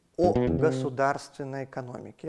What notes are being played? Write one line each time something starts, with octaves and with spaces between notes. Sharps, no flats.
G#2
B2
E2
C3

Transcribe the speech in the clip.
о государственной экономике.